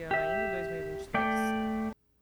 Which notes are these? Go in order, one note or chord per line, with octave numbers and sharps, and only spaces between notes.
G4 E5
A3 D5 G5